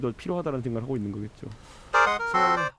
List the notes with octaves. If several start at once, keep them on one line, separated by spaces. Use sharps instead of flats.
G#4 A#4 C5 D5
G#3 F#5 C6 D#6
A#4
C4 F#4 A4 C6
C5 D5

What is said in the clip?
더 필요하다는 생각을 하고 있는 거겠죠. 자